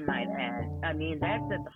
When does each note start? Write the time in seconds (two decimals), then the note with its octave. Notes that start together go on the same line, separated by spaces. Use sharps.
0.08 F#3 G#3 C#4
0.58 F2 D3
1.21 C2 A2 C#3 D4